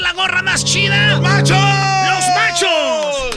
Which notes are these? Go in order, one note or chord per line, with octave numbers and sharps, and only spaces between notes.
G2 C#3